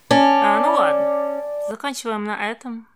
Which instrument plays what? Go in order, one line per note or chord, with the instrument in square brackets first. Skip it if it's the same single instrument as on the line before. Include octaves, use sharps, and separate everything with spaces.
[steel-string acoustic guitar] C#4 [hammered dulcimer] D5 A5